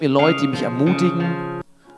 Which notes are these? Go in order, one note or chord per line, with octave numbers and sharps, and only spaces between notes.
C#3 F5
F3
C#3
F3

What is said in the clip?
mir Leute, die mich ermutigen